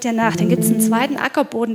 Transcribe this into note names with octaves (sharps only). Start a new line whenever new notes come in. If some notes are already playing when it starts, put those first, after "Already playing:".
E3
F3
E3
A3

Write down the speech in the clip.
dir nach. Dann gibt es einen zweiten Ackerboden,